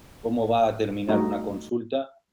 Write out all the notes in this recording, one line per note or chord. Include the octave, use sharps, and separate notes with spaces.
G3 A3 D#4 F#4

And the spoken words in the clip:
cómo va a terminar una consulta,